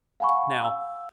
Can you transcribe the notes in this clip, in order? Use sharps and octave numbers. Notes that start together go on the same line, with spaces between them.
F5 F#5 G#5 B5 C#6
F5 E6